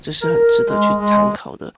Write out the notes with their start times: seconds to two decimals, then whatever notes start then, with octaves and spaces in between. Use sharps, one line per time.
0.22 A#4
0.68 G#3
0.96 G#3